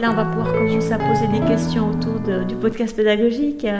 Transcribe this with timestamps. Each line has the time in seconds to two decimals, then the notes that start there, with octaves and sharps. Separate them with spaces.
0.06 E3 F#4
0.38 A2
0.46 B4
0.54 A4
0.69 A1
1.00 F#1 G#4
1.32 E2
1.42 E4
1.47 D4
1.62 E2
1.93 B1
2.24 B2